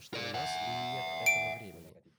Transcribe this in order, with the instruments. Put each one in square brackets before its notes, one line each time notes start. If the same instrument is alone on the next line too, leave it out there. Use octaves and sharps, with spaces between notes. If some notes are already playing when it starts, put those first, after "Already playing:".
[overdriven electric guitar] A#4 D5
E5 F#5
[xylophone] D7